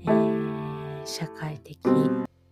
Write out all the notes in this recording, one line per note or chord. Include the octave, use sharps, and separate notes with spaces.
A3 E4 G4
B2 G3 C4